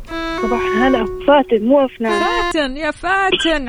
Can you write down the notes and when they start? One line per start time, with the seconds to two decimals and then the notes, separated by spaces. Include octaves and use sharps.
0.09 E4
0.38 F#4
2.07 F4